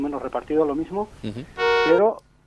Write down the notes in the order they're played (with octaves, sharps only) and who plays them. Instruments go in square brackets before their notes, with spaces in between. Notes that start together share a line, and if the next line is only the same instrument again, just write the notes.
[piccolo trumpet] F#4 [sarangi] A#4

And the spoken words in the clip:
menos repartido lo mismo, pero